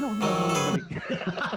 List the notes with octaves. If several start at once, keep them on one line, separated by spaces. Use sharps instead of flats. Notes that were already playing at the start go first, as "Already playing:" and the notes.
Already playing: A4 C#5
G#2 D#3 F#3 A3
A4
G#4 B4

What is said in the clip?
na, huwag na, huwag na ibalik.